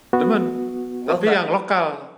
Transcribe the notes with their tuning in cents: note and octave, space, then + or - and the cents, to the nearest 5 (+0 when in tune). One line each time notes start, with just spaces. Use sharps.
B3 +0 F#4 -10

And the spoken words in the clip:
Demen. Gua tapi yang lokal.